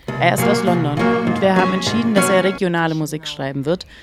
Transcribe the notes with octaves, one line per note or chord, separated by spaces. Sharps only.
C2
A#2 F#3 A#3
C2
A#2 F#3 A#3
G#2
F#3 C#4
G#2
F#3 C#4